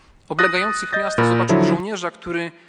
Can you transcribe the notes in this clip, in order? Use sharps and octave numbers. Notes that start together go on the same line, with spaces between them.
D#6 F#6 A6 A#6
D#5 G6 A6 A#6
A#2 A#4 B5
D3 F3 F#3 E4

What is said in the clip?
oblegających miasto zobaczył żołnierza, który